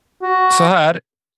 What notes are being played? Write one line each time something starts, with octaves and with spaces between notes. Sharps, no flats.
F#4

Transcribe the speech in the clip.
så här.